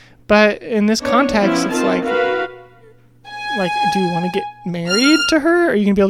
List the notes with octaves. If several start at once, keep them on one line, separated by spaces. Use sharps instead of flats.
B3 D4 D#4 C#5
F3 B3 C#4 E4
D#3 C4 F4 A5
F#4 A#4 B4 F5
G#5
F6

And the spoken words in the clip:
but in this context it's like like do you want to get married to her are you going to be able